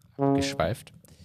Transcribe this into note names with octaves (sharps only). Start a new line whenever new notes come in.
C#3